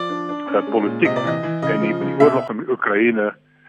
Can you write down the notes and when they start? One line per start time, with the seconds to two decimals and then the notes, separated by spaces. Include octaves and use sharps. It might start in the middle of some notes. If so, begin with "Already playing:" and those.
Already playing: F3 D5
0.09 D4
0.29 D4
0.47 C#4
0.67 G#3
0.86 A#2
1.05 C3 D#5
1.16 D5
1.24 E3 D#5
1.43 E3
1.62 C#3 D#5
1.82 F3
2.01 C#3
2.20 B2 E5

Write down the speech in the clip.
uh, politiek en die met die oorlog in Oekraïne.